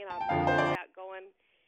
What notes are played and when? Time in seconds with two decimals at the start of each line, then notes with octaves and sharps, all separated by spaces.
0.10 A5
0.21 G5
0.29 F2 D3 F3 F5
0.47 C5
0.58 D5